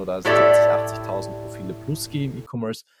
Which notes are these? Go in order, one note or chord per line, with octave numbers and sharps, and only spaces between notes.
A2 E4 G4 A4 D5 E5